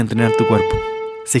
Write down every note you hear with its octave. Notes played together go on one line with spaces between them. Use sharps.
A4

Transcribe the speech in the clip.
entrenar tu cuerpo. Sé